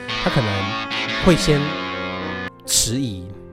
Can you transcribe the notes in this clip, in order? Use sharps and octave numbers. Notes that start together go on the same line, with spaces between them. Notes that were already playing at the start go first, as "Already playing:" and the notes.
Already playing: B3
A2
D#4
B3
C#4
A2
A2
G#2
F#2
D#3 B3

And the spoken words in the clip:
他可能会先迟疑，